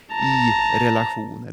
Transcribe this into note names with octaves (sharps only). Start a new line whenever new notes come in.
A5 A#5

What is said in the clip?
i relationer.